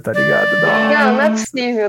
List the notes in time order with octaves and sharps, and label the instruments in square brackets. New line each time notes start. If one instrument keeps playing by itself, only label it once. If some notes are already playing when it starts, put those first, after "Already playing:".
[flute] D5
[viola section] A3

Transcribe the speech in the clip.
tá ligado? Não. Não, não é possível,